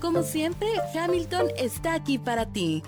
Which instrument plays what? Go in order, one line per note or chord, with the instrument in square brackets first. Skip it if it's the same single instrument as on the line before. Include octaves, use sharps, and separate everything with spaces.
[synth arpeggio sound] D3 A3 C5 E5
D5 F5
C5 E5
A#4 D5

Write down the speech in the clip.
Como siempre, Hamilton está aquí para ti.